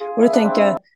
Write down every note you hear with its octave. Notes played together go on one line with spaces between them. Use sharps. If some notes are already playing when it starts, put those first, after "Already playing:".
Already playing: F4 G#4
E4
D4
C4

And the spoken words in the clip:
Och då tänker jag